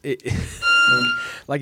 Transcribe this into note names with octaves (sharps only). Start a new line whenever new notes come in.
F6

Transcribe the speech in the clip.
it, like